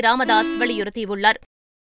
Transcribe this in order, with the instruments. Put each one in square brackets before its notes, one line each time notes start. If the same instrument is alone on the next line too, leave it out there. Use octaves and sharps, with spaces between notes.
[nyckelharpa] C#4 E4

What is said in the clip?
ராமதாஸ் வலியுறுத்தியுள்ளார்.